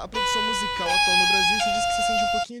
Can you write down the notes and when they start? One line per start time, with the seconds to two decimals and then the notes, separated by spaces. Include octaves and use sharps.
0.14 B4
0.87 G#5
1.59 F5